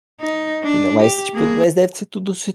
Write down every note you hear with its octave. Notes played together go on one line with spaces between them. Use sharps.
D#4
D4
G4
A#3 G#4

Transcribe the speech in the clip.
ainda mais, tipo, mas deve ser tudo